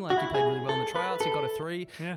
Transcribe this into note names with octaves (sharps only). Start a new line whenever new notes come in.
F#4
E4
G#4
A4
B4
A4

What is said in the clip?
Like he played really well in the tryouts, he got a three, Yeah.